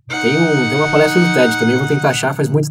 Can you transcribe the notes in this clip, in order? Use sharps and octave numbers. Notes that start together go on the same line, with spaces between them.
D#4 F#5